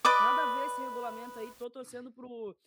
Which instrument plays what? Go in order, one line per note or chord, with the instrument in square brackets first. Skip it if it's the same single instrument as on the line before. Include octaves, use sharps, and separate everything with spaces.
[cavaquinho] B4 D5 D#5 D6